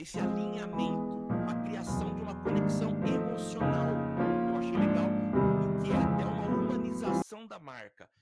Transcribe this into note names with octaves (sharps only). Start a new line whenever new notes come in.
F3 G#3 C4
E3 G#3 B3
A#2 F3 A#3 D#4
E2 B2 F#3
G#2 D#3 G3 A#3 D4
F3 A3 C4 D#4
F2 C#3 F3 A#3 D#4
F3 A#3 C#4 F4
G#2 F3 A#3 D4
E2 C3 D#3 G3
F2 C#3 E3 G#3 C4
A2 F#3 B3
E3 G3 C4 F4